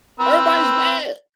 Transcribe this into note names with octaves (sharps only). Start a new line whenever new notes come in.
C4 B4 E6